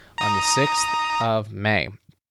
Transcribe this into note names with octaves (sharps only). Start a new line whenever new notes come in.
A#5 D#6